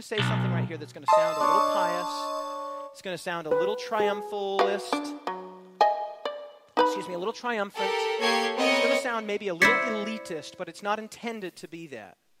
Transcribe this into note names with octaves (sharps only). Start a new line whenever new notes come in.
B1
D#5 A5 C6 D#6 E6
D4 C#5
B4
G#4
F#4 B4 F5
D4
F#3
D#5 E5 G#5
D5
D#4 B4 B5
G4 A4 A#4
A#3 G4 A4 C#5 G#6 C7
B3 C4 A#4 C#5 D#5 C#7
E4 C5 D5 G#6 B6 C#7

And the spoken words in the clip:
to say something right here that's going to sound a little pious, it's going to sound a little triumphalist, excuse me, a little triumphant. It's going to sound maybe a little elitist, but it's not intended to be that.